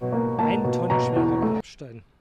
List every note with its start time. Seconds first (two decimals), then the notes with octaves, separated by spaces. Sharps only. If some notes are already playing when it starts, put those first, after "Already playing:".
Already playing: B2 F#3
0.12 A#3
0.39 A#3 A5
0.64 B2
0.90 B2 A#5
1.16 E2
1.42 A3